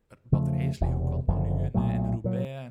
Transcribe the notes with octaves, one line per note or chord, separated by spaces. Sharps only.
E2 C#3 F3 A3
E1 E2 C3
F#1 F#2 D3 F3
B1 A#2 F#3 A3
A#2 F#3